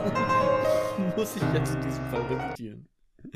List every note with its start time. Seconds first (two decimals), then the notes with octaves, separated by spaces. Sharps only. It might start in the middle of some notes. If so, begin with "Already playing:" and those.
Already playing: A#1 G#2 D#3 F#3 D#5
0.15 C5
0.29 C5
0.41 C#5
0.65 D#5
1.40 C2 C3 D#3
2.15 A#4
2.39 F#5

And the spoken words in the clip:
Muss ich jetzt in diesem Fall revidieren.